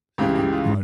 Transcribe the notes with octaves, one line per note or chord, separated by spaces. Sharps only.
C#2 C#3 E3 G4
G4
F4